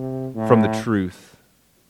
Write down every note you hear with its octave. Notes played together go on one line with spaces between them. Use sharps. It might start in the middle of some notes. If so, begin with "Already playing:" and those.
Already playing: C3
A2